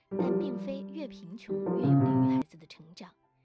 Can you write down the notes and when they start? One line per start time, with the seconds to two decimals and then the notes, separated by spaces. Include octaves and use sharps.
0.11 G3
0.19 F3
0.27 G3
1.49 G3
1.66 F3
1.83 C#3
2.00 C3